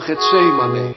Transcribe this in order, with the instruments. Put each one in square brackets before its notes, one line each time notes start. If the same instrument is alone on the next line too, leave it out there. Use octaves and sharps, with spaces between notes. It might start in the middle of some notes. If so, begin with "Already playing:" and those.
[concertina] F#4 [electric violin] G#4
[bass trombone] B2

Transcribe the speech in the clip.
Gethsemane.